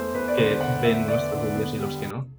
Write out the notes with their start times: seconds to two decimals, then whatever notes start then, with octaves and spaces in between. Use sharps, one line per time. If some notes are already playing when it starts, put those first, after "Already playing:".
Already playing: E2 A3 C5
0.14 E2 B4
0.28 D5
0.37 D3 C5
0.61 E2 F#5
0.84 A3 E5
1.08 E2 D5
1.32 D3
1.56 B3
1.79 G3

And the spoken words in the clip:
que ven nuestros vídeos y los que no?